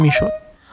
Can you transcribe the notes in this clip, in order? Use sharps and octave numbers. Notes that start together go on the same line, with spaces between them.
C6
F#5
D#5